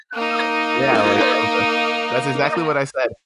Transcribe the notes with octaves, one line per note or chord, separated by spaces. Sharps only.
A#3 D#4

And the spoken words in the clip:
Yeah, like that's exactly what I said.